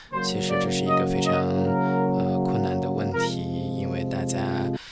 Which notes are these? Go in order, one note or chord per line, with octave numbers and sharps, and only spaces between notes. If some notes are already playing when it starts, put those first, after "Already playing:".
C#3 F#3 A#3 C5
D5
D#5
D#5
A#4
F2 C3 F3 G#3 A#4